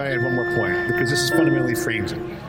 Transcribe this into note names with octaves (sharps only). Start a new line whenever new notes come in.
F4 A6
E4 B4 D5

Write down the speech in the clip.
I got to add one more point because this is fundamentally frames it.